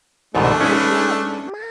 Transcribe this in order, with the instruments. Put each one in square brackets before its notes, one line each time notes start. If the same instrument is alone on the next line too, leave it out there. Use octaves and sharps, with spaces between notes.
[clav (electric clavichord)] C2 G#2 B2 [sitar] D3 D#3 [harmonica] A3 D4
[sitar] G2 G#4 B4 [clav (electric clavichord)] C#4